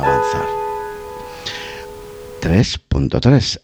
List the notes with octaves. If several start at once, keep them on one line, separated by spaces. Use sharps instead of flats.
G#4 B4 G#5 A5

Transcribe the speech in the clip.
avanzar. 3.3.